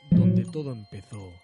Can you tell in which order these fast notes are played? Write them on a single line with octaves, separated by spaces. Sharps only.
F3 G#3 A2 F#3